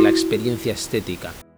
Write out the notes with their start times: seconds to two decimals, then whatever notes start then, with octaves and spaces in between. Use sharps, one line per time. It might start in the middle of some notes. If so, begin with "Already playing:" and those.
Already playing: E4 F#4